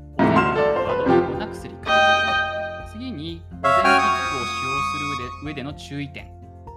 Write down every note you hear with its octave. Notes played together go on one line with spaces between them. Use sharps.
G#2 C3 E3 A3
D2 C6 F6 E7
A4 D5
C5
B4
C3 F3 F4 G4
D#5 G5
C#5 E5 F5
C#4 F#4 C#5 G5 G#5 F6
C#6 D#6